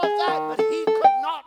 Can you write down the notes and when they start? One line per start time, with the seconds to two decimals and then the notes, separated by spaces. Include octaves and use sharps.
0.03 G#4
0.28 D#3
0.59 A4
0.87 A4
1.04 G5